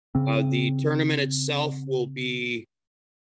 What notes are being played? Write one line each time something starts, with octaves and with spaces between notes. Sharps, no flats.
C#3 C4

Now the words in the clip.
Uh, the tournament itself will be